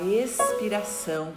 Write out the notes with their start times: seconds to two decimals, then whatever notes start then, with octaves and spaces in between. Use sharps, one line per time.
0.39 C#5
0.48 B4